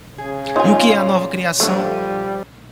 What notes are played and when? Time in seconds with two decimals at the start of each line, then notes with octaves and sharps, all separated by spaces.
0.18 C#3 G#4
0.56 A#2 D#4 F4 C#5 G#5 C6
1.60 F3 G3 A3 D4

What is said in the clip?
E o que é a nova criação?